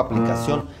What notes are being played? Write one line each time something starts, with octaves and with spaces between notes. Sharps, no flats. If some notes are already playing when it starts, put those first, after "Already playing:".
A#2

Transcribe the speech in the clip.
aplicación